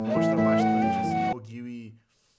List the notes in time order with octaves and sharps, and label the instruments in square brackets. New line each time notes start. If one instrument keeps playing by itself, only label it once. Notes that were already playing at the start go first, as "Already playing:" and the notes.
Already playing: [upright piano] A2
[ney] D#5
[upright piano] E3 [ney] E5
[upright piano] A2 [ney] E5
[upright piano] A3 [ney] F#5
[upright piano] F#2 [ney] G5
[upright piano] E3
[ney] F#5